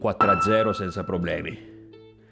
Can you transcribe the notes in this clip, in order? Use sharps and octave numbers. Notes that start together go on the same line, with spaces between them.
E6